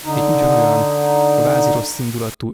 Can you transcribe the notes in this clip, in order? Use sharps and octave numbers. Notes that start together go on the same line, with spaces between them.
D3 D#4